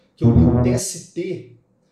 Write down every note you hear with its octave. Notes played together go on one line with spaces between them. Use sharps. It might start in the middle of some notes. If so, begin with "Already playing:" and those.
A#2
E2
B2